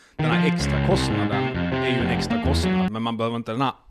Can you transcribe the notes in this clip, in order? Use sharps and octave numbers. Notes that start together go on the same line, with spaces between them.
D#3
F3
C#2
C2
G#2
C3
F2
C3
F1
A#3
E2
F#3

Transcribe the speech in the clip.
den här extra kostnaden är ju en extra kostnad. Men man behöver inte den här